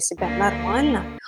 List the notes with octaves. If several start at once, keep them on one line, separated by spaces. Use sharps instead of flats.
D2 D3 A#3